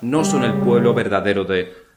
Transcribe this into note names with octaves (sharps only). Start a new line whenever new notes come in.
C#3 G3